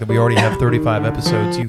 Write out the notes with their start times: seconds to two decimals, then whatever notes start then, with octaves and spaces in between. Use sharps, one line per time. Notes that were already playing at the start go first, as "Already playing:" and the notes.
0.10 G3
0.38 G3
0.67 D#3
0.97 D3
1.26 F3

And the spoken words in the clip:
that we already have 35 episodes, you